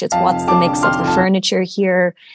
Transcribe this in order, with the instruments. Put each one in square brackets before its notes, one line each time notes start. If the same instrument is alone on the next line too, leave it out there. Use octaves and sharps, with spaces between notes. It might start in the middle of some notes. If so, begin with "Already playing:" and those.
[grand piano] F2 F5 A5
F1
F1 A5 D6
D3
F2 C6 F6
F1
A5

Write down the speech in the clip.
It's what's the mix of the furniture here.